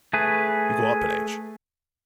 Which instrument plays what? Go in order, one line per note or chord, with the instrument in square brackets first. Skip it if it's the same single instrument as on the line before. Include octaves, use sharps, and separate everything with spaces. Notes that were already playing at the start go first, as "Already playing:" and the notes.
[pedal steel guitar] A3 G#4 B4